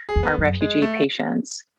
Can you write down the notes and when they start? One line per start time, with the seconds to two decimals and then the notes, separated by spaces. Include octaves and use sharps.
0.09 G#4
0.16 E2
0.23 B3
0.38 F#2
0.61 G#3
0.82 A3